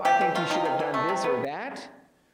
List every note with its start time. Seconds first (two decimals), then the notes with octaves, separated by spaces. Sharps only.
0.05 C3 G4
0.21 E3
0.35 A3 F4
0.50 C3 D#4
0.65 C3
0.80 E3
0.94 A3
1.09 C3
1.24 B3